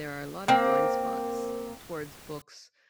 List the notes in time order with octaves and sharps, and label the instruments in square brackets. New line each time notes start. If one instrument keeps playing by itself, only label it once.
[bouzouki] A#3 C4